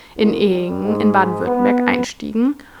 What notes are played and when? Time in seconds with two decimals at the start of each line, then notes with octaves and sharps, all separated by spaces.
0.16 C2
0.49 G3
0.84 G#2
1.47 B3